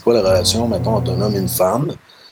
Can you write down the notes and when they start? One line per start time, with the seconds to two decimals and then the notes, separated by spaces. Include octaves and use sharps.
0.20 A1 F#2
0.69 F2 B2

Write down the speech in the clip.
quoi la relation, mettons, entre un homme et une femme,